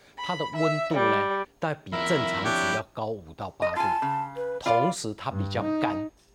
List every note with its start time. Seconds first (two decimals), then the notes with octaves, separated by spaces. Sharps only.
0.18 B5
0.55 E5
0.93 G3
1.92 F2 E4 A#4 E5 B5
2.44 D4 G4 C#5
3.62 D#5
3.76 F4 G#5 A5
4.02 C#3
4.36 B4
4.66 F4 D5 F5 B5
5.31 G2
5.61 D#4